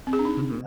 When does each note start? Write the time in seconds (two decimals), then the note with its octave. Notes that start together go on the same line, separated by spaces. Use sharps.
0.07 C4
0.13 G#4
0.19 D4
0.25 D#4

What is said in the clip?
Uhum.